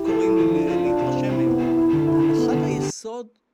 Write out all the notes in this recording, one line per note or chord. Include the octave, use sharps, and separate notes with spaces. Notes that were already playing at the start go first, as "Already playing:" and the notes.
Already playing: E4 G4
A4
E4
F3
D4
F4
D4
C3
C4
E4
B3
E4
E4
D3
E4
A4
B3
D3
G4